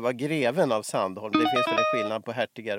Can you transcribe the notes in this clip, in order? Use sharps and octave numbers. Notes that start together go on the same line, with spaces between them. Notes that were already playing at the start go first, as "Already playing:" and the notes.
D#4
F#5
D#5
E4
D#5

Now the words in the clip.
var greven av Sandholm. Det finns väl en skillnad på hertigar